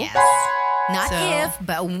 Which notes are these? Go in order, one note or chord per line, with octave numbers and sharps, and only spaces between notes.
C#5 F#5 G#5 B5 C6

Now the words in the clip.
yes. Not So- if, but when.